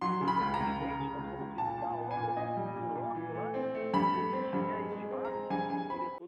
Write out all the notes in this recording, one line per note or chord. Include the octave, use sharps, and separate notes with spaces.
F#3 C6
C#3
B5
C#2
A#5
C#2
C#3
C#3
C#2
C#2
A#2 A5
A#2
B3
G#5
A#2
A#2 D#5
G3
A#2
A#2
E3
A3
C4
A3
G2 B5
A3
C4
G2
G#3
G#3
C4
A#5
G#3
G2 G#5
G2 G#5
C4 B5